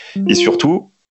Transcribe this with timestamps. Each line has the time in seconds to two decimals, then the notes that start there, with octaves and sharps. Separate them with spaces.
0.16 G3
0.26 F4
0.37 F4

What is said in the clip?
et surtout,